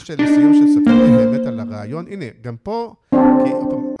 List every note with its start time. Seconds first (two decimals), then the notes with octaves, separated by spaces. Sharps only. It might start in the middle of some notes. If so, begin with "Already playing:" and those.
0.19 D4 D#4
0.87 A#3 C5
3.12 C4 D4